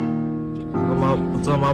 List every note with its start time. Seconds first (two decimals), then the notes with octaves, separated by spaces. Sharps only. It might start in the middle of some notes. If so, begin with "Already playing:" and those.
Already playing: A#2 D#3
0.74 C3 F3